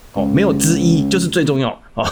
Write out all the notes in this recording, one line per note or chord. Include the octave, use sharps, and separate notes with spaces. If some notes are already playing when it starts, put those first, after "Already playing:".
C#2